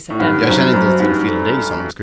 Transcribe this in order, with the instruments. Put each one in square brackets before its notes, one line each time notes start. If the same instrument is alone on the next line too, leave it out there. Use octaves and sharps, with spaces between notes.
[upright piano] A2
[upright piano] G2 [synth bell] D#4
[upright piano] F#2 [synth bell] C5
[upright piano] F#2 [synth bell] C5
[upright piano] G2 [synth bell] D#4
[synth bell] A4